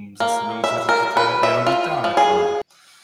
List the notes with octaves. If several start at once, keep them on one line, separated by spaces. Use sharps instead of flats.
A#3
E5
A#4
B4
E5
F4
F3
G#4